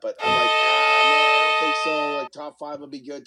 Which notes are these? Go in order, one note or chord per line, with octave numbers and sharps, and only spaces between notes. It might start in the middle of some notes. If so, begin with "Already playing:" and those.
A4 D#5